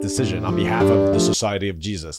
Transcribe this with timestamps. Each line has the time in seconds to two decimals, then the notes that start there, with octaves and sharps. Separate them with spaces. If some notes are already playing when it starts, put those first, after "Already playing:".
Already playing: D4 G4
0.17 A2
0.49 F3 A3
0.80 G2 D4 G4
1.13 F3 A3